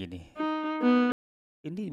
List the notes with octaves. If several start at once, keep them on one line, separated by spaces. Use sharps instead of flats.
D#4
B3